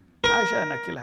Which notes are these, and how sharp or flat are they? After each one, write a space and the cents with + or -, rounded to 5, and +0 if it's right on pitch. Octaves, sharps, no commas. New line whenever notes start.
A#4 +20